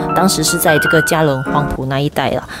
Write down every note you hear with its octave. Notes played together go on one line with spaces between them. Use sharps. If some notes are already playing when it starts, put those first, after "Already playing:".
Already playing: D#3 F#3 A#3 D4
E6
F6
G6
F#6
F6
F#6
F3 G#3 C#4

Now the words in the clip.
当时是在这个嘉伦黄埔那一带了。